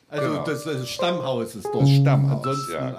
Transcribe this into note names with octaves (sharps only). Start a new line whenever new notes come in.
D5
C5
G#4
C#3
E6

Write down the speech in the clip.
Also genau. das, das Stammhaus ist dort. Das Stammhaus, Ansonsten ja, genau.